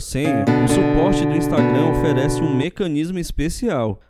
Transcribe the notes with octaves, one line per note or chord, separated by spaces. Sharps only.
C#3
B2 D3
B2 D3
B2 D3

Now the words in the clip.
senha, o suporte do Instagram oferece um mecanismo especial.